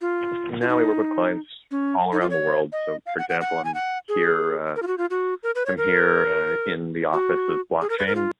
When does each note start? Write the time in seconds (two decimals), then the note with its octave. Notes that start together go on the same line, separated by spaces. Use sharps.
0.01 F4
0.61 F4
0.68 D#4
1.71 C#4
2.12 D#4
2.21 F4
2.30 C#5
2.72 D#5
3.06 F5
3.18 F#5
3.29 F#5
3.41 F#5
3.65 G#5
3.74 F#5
4.09 G#4
4.76 A#4
4.82 F4
4.87 F#4
4.98 F4
5.10 F#4
5.43 A#4
5.55 B4
5.66 C#5
5.77 A#4
7.13 F#4
7.81 G#4
7.89 A#4
7.98 B4
8.07 A#4
8.15 F4